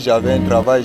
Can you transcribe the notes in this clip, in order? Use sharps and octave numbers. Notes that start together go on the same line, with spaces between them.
G#1 F#2 F#3 D#4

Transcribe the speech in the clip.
j'avais un travail,